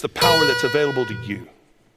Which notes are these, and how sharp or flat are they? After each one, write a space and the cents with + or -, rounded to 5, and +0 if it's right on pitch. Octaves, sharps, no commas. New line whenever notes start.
B4 -35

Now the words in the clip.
the power that's available to you